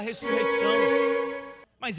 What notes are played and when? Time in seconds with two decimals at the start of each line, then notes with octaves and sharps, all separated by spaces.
0.24 C#4 A#4 B4 C#5